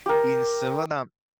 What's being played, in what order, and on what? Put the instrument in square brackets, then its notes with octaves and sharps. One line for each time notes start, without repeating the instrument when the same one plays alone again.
[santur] G4 A#4